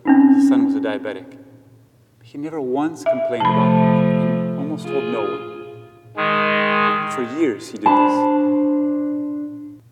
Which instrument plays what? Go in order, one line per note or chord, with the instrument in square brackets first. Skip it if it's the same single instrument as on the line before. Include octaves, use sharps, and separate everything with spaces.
[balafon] C4 C#4 D#4
E5
[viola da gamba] C3 F3 A3 [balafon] A5 B5
[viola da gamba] F4 G#4
[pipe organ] D#3 G#3
[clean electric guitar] D4 C5 [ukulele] A5 B5